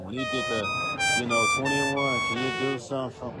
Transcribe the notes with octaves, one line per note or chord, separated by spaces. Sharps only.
D#5
D#6
G5
D6
A5
C#6
F#4